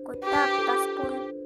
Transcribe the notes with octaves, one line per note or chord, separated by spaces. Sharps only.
G4